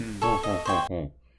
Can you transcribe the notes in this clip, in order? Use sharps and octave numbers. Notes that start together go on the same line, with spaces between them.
A4 C#5
D#5
C5 C#5 G5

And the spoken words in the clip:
うんほんほんほんほん。